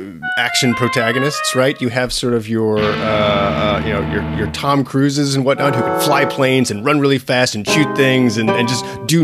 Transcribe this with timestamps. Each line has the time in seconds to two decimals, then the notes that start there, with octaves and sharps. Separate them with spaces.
0.23 F#5
0.48 F5
0.72 C5
0.99 E5
1.13 C#5
1.34 D#5
2.78 D#2 A3
5.57 E3 F#3 A4 F#5
7.67 C3 G#3 D#4
8.47 G3 D5 G5